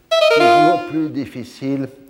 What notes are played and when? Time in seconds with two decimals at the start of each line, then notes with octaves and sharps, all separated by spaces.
0.12 E5
0.21 D#5
0.30 A#4
0.40 F4